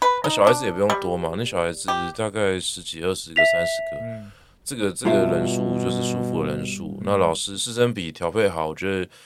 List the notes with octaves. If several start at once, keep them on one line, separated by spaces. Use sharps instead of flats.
B4
D#4
D4
G3
G4
E5 B6 F7
G2 B2 F4 E5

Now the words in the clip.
那小孩子也不用多嘛，那小孩子大概十几、二十个、三十个，嗯，这个这个人数就是舒服的人数，那老师师生比调配好，我觉得